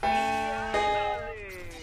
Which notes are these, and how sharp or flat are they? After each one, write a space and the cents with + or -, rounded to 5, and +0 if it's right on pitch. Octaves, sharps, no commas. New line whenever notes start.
A3 +0 G5 +35
G#4 +0 D#5 -25